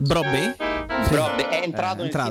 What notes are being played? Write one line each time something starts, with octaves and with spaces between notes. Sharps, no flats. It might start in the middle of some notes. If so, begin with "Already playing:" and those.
F#2 F#3 C#5 G5
G#3 A#3 D#4 E4 G4
A#3 C4 E4 A4 A#4
A#3 C4 D4 F4 A4 B4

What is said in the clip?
Brobbey? Brob- è entrato Eh, nel entrato.